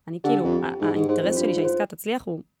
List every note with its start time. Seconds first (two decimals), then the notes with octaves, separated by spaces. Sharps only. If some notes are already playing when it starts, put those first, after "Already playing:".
0.24 D3 G4
0.43 F2
0.52 G4
0.80 G#2 G4
0.94 G#2
1.08 G#2 C5
1.23 F2
1.37 G2 F4
1.55 G#2
1.65 C5